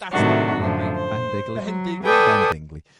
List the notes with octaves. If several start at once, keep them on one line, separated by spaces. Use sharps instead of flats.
A2 C3 D#3 F#3 D4 F#4
F#2 A2 D3 F3
C5
F#3
A4 B4 D5 G5 G#5 D#6